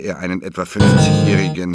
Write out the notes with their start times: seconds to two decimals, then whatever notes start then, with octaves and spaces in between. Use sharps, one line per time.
0.80 C2 G#2 D3 F3 B4
0.97 D#3